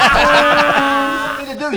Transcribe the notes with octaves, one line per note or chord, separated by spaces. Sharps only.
D4
C#4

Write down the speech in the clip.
what do you want me to do?